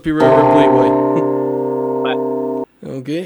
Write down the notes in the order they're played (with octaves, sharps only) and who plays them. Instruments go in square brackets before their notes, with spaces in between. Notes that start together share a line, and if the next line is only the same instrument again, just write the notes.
[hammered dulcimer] C3 A#3 D4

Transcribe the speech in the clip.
puis Rhea Ripley, ouais. Ouais. Ok.